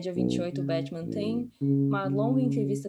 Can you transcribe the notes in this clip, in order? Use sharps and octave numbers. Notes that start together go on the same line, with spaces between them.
B1
C#3
A1
C#3
C#3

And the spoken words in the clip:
dia 28, o Batman tem uma longa entrevista